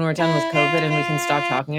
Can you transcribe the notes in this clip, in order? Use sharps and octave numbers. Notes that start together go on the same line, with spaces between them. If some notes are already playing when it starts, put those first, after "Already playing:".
E4
F4
F4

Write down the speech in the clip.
we're done with COVID and we can stop talking